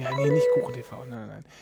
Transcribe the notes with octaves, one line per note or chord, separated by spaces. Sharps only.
E5
B5
C#5
A4
B4